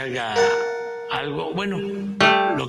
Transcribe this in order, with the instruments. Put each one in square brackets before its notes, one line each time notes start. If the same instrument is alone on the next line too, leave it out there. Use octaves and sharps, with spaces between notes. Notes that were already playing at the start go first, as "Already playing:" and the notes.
[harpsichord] A#4 F#5 A5
[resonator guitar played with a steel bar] G3 [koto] A3